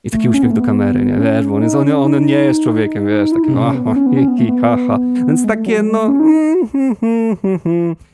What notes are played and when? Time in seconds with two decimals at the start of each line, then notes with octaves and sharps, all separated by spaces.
0.12 A3
0.34 C#4
0.43 B3
0.50 A3
0.59 B3
1.18 C#4
1.51 C#4
1.61 D#4
1.83 C#4
2.04 D#4
3.32 E4
3.43 D#4
3.54 C#4
3.64 C#4
3.75 B3
3.85 B3
3.96 C#4
4.06 B3
4.17 C#4
4.28 B3
4.38 A3
4.49 B3
5.44 G#3
5.56 A3
5.66 F#3
5.77 G#3
5.88 G#3
5.98 A3
6.08 C#4
6.20 D#4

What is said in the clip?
I taki uśmiech do kamery, nie? Wiesz, bo on, jest, on, on nie jest człowiekiem, wiesz, takie mm. aha, hi, hi, ha, ha. Więc takie, no... Mm, mm, mm, mm.